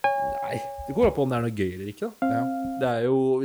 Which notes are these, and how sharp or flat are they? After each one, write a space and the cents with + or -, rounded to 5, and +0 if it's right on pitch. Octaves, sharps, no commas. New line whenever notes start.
C#5 +5 G#5 -30
C4 +25 F5 +0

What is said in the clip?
Nei, det går an på om det er noe gøy eller ikke, da. Ja. Det er jo,